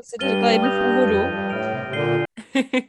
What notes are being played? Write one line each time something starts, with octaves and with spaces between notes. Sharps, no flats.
G2 F6 A6 D#7 G7
D#6 G6 A#6 F7
F2 F6 A6 D#7 G7
G2
A2 F6 A#6 D7 F7
C3
C3
A#2 D3 G6 C7 D#7 G7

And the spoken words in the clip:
Jsi řekla jednu v úvodu.